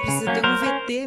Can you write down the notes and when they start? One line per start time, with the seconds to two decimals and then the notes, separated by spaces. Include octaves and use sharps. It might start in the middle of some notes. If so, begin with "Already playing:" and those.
Already playing: B4 C#5
0.08 C#3
0.27 F#3 A#3 C#4
0.44 F#3 A#4 C5
0.62 A#3
0.66 C#4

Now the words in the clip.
precisa ter um VT